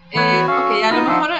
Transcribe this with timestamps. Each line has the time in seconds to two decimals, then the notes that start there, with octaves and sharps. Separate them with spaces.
0.15 E3 B3 C#5
0.31 F#4
0.48 C#4 A4 F5
0.91 B3 D#4 F4 F#4 B4
1.08 F3 D4 E5 F#5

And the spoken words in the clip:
ok, a lo mejor